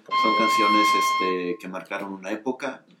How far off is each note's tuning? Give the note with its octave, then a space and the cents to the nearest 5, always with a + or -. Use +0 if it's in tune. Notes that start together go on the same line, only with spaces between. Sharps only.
C6 +30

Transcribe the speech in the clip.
Son canciones este, que marcaron una época,